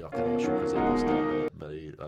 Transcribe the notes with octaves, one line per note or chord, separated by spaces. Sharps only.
B2 A#3 C#4 F4
D#3 F#3 A#3 C#4 F4
B2 G#3 D#4 F#4 A#4
D#3 A#3 D#4